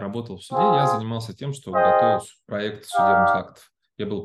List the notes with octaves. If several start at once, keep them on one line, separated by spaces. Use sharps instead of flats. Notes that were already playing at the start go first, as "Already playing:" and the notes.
C4 F4 G#4
F4 G#4 C5 D#5 G5
D#4 G4 D5 F5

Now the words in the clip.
работал в суде, я занимался тем, что готовил проект судебных актов. Я был